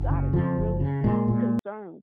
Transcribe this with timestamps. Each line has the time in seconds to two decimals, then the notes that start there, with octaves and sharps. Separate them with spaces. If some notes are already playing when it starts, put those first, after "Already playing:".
Already playing: F#1
0.10 C#3
0.33 F2 F3
0.58 F#1
0.81 C#3
1.04 A#2 G#3
1.28 A#2